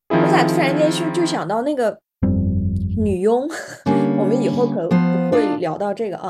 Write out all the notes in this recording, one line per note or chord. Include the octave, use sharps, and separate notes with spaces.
D#3 F3 C4 E4 G#4
G1 F2 G3 C4
D3 G3 A#3 C#4
F3 B3 C5
D4 D#4 F4 A4 D5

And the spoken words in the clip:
我咋突然间就就想到那个女佣，我们以后可会聊到这个啊。